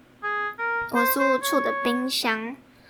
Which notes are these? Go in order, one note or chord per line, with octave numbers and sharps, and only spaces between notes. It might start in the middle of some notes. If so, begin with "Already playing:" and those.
G#4
A#4
C5
C5
C#5